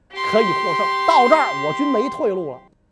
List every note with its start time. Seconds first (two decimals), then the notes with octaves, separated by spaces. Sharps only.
0.12 G4 C6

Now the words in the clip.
可以获胜。到这儿，我军没退路了。